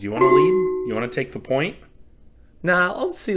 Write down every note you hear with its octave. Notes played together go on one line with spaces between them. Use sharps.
D#4 F#4